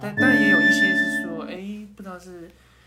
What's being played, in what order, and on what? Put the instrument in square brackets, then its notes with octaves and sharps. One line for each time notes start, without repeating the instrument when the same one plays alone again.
[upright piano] D3 A3 C#4 [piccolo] A6